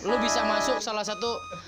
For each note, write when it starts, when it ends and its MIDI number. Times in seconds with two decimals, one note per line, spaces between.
0.08 0.78 62
0.08 0.78 64
0.08 0.78 75
0.08 0.78 76
0.08 0.78 80
1.08 1.59 87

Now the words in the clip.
Lu bisa masuk salah satu